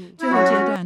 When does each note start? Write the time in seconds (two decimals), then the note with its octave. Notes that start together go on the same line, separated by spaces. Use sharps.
0.20 E4
0.31 F#3 C#4 F#4